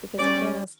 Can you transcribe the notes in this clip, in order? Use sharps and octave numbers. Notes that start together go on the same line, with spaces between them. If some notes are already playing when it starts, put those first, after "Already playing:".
G3 C#4 D5